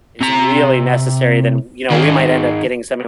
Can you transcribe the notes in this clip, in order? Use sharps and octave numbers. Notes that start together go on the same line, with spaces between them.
C3 A#5
D#3 G#4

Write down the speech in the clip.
is really necessary then you know we might end up getting something